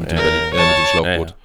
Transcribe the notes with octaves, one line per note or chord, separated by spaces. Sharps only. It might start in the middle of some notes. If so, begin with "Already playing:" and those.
A#4
C#5 A5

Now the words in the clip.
mit, dem Berlin, äh, mit dem Schlauchboot.